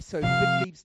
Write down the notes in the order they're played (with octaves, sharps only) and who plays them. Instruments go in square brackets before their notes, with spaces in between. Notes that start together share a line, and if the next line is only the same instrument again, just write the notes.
[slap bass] C3 F3 A3 [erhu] F5